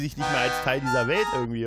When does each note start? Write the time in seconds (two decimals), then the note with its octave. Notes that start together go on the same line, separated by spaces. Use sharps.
0.20 D#3 B3 G5
0.85 A5 F6
1.15 G#4 A#5